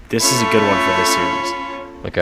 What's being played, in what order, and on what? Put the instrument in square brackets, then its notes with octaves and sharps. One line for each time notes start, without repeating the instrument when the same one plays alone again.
[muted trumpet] A3 [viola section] C#4 F4 [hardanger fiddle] A4 C#5 [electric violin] B5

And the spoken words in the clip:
This is a good one for this series. Okay.